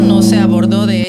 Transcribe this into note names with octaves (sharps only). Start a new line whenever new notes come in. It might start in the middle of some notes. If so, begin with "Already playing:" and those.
Already playing: A2 G3